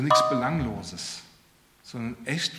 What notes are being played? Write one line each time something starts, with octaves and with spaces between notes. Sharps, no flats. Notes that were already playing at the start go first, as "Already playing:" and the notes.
D#5 F#5 B5 C6 D6 D#6